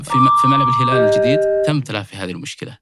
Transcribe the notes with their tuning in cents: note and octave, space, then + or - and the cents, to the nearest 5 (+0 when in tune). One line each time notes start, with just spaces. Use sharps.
A#5 +0 D6 +0
G4 +10 D#5 +0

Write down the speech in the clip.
في طيب؟ م- في ملعب الهلال الجديد تم تلافي هذه المشكلة.